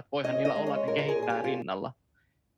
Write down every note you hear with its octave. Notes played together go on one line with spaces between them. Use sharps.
C#4 D#5
D#5
G#3
C#5
A#2 A#4
A#4
G#4
A#2 G#4
G4
F4